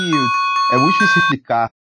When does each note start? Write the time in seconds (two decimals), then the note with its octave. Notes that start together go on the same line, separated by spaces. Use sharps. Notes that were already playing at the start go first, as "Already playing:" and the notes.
Already playing: F#6
0.13 C#6
0.34 C#6
0.56 C#6
0.78 C#6
1.00 G6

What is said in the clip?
e é muito difícil replicar